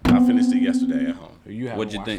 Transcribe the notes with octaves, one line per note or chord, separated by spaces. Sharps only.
B3 C4